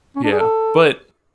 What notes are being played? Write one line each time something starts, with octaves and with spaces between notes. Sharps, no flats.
C#4
D4
G#4
A4